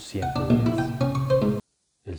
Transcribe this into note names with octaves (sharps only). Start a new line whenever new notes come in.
F#5
D4
A#1
E4
G5
C#4
C#6
C5
G#2